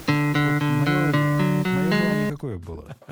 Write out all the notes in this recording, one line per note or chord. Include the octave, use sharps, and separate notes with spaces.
D3
D3
D3
D3
D3
F#3
F#3
G#3